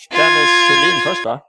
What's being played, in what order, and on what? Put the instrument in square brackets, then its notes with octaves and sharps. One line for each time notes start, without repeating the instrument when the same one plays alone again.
[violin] F4 G#6